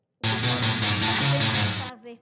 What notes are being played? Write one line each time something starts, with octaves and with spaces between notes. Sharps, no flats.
A2
B2
A2
G#2
A2
C#3
A2
G#2